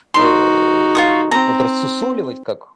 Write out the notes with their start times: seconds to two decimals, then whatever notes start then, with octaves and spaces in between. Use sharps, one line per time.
0.14 D#4 F#4 C6
0.95 F4 C#6 D#6
1.31 C4 A#5